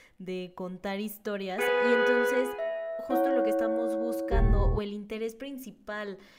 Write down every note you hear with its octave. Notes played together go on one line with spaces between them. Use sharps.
F3 B3 G#4 B4
E5
E4 C#5 F#5
D#1 G#1 G4